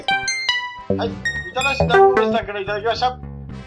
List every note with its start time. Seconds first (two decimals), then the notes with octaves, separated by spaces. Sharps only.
0.08 G5
0.28 C7
0.49 B5
0.90 G2
1.25 A#6
1.61 D#7
1.80 E2
1.94 G4
2.17 A3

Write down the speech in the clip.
い。みたらし団子飯さんからいただきました。